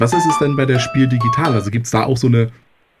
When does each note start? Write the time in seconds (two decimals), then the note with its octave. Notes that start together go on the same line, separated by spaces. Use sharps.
0.12 A5
0.30 D6
0.75 E5
1.20 C#6
1.45 D#5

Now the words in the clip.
Was ist es denn bei der Spiel digital? Also gibt es da auch so eine